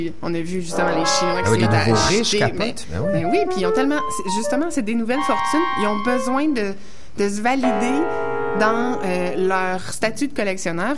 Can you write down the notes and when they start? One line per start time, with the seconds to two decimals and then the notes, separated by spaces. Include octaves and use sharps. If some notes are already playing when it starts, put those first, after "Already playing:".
0.70 F#2 C#3 E3 G3
1.03 G3 C#5 G#5 C6 E6
1.33 A#4
1.63 G3 A3 G#4
1.91 A3 D#4 E4 G4
3.02 D5
3.23 F5
3.46 F#4
3.62 A4
3.96 C6
4.26 A#5
4.43 D5
5.15 G5 A#5 C6 C#6
6.08 C5
7.63 C3 C4 C#4 E4 G#4 A#4 E5 F#5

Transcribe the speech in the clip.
on a vu justement les Chinois qui Ah oui, se mettent à acheter. riches capotent. Ben oui. ben oui, puis ils ont tellement... Justement, c'est des nouvelles fortunes. Ils ont besoin de, de se valider dans euh, leur statut de collectionneur.